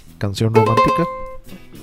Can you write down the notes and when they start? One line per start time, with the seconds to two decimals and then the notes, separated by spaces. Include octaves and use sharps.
0.55 A4
0.66 C5
0.77 C5
0.88 C5